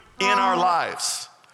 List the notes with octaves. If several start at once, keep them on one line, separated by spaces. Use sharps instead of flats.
B3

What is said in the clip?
in our lives.